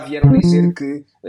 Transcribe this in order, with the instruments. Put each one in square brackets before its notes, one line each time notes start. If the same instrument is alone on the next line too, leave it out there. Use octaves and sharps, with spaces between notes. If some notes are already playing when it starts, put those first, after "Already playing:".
[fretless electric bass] C#3
C4
F#3
F3